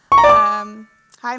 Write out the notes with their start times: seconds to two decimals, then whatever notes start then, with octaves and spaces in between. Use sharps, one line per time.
0.12 C#6
0.18 A#5
0.24 D5
0.29 D6